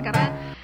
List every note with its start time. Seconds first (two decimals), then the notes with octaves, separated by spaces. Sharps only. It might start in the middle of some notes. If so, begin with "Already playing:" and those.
Already playing: C#2 C#3
0.14 C#2 D3 F#3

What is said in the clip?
Karena